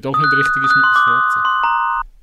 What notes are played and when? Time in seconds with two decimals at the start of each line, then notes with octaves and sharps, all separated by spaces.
0.14 D#6
0.24 F#6
0.64 D#6
0.71 F#6
0.84 C6
0.96 D6
1.08 D#6
1.45 C6
1.64 A#5